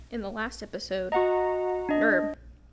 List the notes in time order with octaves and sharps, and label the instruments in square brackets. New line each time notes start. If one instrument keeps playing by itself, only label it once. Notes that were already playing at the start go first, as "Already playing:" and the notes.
[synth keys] F#4 F#5 A#5 [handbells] D#5
[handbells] D4 D#5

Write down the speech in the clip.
in the last episode, or